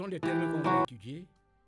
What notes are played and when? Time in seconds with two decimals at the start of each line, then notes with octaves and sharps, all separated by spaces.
0.23 E3 G4
0.64 E3 F#3 F#4